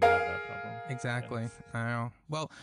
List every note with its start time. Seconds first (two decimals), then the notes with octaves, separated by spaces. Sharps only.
0.02 G#4 A#4 F5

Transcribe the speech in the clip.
to have that problem. exactly. I know. Well,